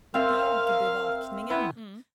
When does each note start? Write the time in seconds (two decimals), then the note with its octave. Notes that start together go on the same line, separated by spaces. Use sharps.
0.14 C4 A#4 E5 F5
1.50 B3 E4